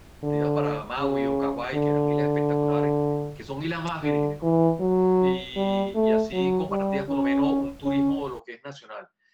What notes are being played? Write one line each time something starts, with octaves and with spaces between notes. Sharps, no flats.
D3
C#3
D3
D3
E3
F#3
G3
A3
F#3
G3
C#4
C#4